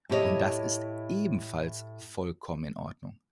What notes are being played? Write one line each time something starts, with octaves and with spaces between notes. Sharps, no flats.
A2 E4 G4 G#4 C#5 D#5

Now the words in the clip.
Und das ist ebenfalls vollkommen in Ordnung.